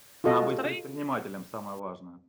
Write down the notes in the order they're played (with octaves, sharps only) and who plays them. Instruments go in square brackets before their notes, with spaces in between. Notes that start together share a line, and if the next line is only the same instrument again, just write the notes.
[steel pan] F4 F#4 A4 D#5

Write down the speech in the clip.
Надо быть предпринимателем, самое важное.